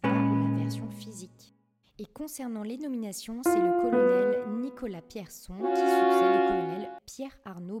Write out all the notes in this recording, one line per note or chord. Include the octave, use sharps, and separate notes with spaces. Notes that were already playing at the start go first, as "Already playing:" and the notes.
A#2 G#3 C#4 B4
F4
B3
C#4 F4 F#4